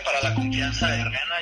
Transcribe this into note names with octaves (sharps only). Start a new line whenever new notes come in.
A2
C4
A#1
A2 A#3